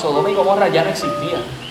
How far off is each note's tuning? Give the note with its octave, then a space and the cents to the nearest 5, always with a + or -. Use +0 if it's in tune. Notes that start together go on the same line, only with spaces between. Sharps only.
G4 +0 C#5 -10 D6 +0
D5 +0 D#6 +0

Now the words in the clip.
Sodoma y Gomorra ya no existía.